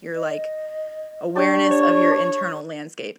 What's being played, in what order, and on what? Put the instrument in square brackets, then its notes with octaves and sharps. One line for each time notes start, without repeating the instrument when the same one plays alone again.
[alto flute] D#5
[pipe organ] D4 G4 D5 [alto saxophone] G5 [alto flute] C#6
[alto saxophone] C#5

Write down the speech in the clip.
You're like awareness of your internal landscape.